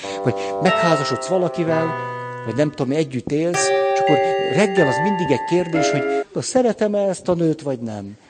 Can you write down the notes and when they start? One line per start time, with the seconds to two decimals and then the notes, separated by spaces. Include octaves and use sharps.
0.03 G2
0.68 A3 E5 A#5
0.86 C3
1.67 B2 B3
3.54 G4 C#5 G#6 A#6
4.07 B6 C7 F7
4.77 D5 A5 A6
5.73 C#4 D4 E4 G#4 F5